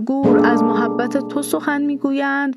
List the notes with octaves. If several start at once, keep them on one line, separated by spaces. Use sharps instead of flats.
B2 G3 G#3 A#3 D4 A4